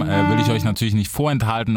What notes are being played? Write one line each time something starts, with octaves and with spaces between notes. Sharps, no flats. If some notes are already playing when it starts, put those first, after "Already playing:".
Already playing: D#3
D4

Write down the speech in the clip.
Äh, will ich euch natürlich nicht vorenthalten.